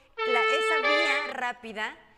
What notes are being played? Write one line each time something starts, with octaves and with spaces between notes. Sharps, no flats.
A4
G#4 D5